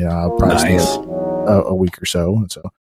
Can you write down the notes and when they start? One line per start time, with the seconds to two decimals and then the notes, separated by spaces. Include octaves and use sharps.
0.24 A#3 F4
0.64 G#1 G#2 C3 C#4 D#4 G#4
1.05 E2 F#3 D#4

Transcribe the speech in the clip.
And I'll probably stay nice. a, a week or so." And so,